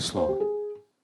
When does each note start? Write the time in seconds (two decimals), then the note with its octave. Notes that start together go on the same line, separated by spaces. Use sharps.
0.17 C5
0.28 G4
0.40 G#4